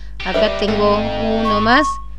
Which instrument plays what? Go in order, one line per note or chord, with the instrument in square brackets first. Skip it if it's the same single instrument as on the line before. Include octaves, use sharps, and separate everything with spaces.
[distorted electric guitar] D#4 G4
[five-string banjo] G3 B4 E5
[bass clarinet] F2 [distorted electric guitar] G#2 [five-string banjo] A3
[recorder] C#6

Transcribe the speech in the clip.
Acá tengo uno más.